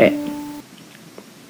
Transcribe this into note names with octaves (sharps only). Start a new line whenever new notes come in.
D4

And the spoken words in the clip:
it.